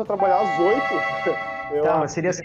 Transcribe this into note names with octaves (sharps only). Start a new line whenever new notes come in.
C#5 E5 G5